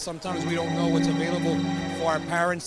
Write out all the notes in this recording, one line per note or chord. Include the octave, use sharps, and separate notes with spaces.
F#2 E3 C#4 G5 A#6 B6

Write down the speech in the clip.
sometimes we don't know what's available for our parents